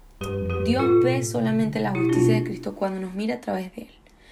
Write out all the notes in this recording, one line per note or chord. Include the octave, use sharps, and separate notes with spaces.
G2 G4 B4
F2
G4 B4
G2
A2 F4 A4
B2
A2
C3
D3
C3
B2 E4 G4
D4 F4
B2